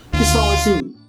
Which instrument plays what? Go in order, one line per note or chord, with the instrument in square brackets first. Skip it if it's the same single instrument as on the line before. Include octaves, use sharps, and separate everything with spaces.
[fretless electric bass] D2 [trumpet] F4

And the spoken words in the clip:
que são assim,